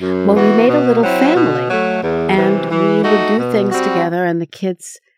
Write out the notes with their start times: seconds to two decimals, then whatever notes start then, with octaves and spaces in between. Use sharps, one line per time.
0.01 F#2
0.34 E3 B3 F#4
0.68 B2
1.01 F#3 C4 E4
1.35 B2
1.68 F#3 A3
2.01 E2
2.36 C3 E3
2.69 E3
3.02 A3 D#4 F#4
3.37 B2
3.70 G3 C4 F#4